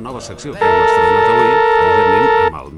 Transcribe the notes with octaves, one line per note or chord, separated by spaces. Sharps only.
A4 A#4